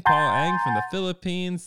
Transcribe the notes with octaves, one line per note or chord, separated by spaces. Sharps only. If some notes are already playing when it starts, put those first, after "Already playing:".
F#5 G#5 A#5 C6 G6 A6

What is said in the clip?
Paul Eng from the Philippines.